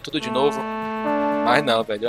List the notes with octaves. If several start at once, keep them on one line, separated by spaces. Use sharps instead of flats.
A3
D4